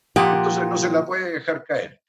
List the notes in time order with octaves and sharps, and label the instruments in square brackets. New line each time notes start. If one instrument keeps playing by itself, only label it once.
[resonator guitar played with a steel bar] A#2 F3 F#5 [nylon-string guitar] G4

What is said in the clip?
entonces no se la puede dejar caer.